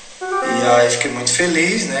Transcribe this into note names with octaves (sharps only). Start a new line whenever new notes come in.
F#4
G4
C4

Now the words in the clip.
E aí fiquei muito feliz, né?